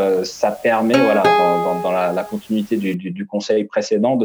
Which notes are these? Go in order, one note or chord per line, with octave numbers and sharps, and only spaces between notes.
C#4
G#4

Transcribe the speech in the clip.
ça permet, voilà, dans, dans, dans la, la, continuité du, du, du conseil précédent, de